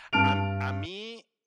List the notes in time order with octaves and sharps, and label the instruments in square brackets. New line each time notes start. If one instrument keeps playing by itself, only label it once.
[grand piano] G2 A5 F6 D7 F7